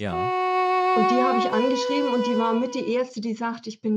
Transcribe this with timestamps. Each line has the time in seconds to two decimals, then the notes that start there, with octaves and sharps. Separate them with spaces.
0.11 F#4
1.53 B4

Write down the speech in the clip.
Ja. Und die habe ich angeschrieben und die war mit die erste, die sagt, ich bin